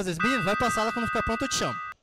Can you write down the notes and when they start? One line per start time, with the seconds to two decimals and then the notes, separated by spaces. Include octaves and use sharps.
0.20 D6 D#6 F#6 G6 B6 E7